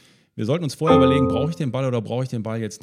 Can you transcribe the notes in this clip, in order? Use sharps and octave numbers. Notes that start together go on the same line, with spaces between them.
F2 C4 A4 C5 D#6